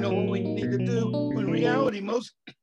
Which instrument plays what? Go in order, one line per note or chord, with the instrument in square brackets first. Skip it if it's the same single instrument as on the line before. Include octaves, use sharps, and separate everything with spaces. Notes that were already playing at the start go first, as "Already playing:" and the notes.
Already playing: [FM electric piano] A2 A#3
F#3
A#3
D#4
B2
F#3
A3
D4
C3
E3
A3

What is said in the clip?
know what we need to do. When reality, most